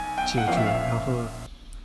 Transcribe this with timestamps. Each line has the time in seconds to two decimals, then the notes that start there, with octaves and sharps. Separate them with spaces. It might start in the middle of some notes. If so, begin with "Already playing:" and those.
Already playing: B1 G#5
0.18 G5
0.38 F#5
0.47 A#1 A#2 F3 A#3 C#4 F5
0.57 E5
0.66 F5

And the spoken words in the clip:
解决，然后，